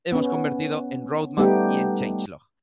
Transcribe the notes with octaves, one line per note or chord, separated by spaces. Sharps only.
B3 C#4
G3 A3 B3 D#4 G4